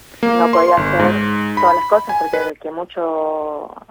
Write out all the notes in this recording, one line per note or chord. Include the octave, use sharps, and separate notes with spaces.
A#3
C6
G1
G#2
B5
G#5
B4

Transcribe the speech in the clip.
No podía hacer todas las cosas porque el que mucho